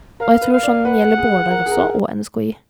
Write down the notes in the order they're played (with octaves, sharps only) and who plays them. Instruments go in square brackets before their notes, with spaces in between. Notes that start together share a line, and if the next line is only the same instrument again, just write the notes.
[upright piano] A#4 [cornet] F5
[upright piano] B4
[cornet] F5
[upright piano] D5
[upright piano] B4 [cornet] F#5
[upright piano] G#4
A#4
G#4
A#4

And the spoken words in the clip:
Og jeg tror sånn gjelder Bårdar også, og NSKI.